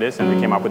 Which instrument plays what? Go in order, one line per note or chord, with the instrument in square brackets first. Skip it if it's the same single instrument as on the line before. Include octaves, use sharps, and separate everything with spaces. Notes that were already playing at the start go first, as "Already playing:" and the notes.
[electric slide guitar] A2 G#3 C#4 F#4 [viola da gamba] F#3